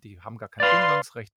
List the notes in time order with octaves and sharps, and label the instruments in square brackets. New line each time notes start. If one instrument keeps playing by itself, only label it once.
[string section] B4 C6 [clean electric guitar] D5 F5